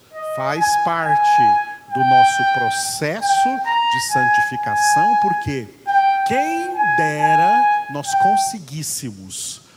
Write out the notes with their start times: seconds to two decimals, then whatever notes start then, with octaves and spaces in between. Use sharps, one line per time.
0.13 D#5
0.57 G#5
1.01 G#5
1.89 G5
3.22 G5
3.66 A#5
4.10 G#5
4.53 G#5
5.87 G5
6.31 G5
6.75 G#5
7.19 G#5
8.07 G5